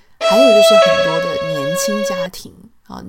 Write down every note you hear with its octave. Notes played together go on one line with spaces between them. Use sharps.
E5
C#5
C#5